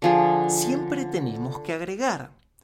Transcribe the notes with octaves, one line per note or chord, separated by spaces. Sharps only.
D3 F3 G#4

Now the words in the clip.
Siempre tenemos que agregar,